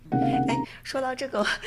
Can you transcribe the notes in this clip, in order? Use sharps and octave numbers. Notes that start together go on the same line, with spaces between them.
C#2 C3 D#3 A#3 F#5
F5
F#5
A#5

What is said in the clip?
哎，说到这个，